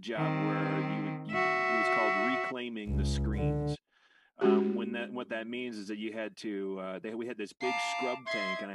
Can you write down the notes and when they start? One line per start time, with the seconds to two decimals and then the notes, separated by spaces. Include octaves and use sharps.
0.17 D#3 C4
1.31 F#4 E5
2.87 C#2
3.34 D3
4.41 G#3 C#4 F#4 G4
7.61 F5 A5 A#5 D6 C7
8.27 D#5 E5 C6 G#6